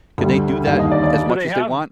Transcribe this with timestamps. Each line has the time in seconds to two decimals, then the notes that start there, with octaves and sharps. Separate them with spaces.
0.18 D2 D3 G3
0.67 D#2 D#3 G3 F5
0.79 D#5
0.92 D5
1.04 D5